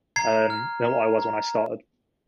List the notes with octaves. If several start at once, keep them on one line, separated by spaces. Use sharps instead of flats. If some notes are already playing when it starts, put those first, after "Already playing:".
A#5 G#6 C7
F6
A#5
A#5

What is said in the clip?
um, than what I was when I started.